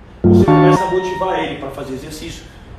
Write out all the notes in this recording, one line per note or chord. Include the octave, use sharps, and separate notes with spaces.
G2 F#3 A3 F4
D#3 D4 F#4 F5 A5 C#6
A#5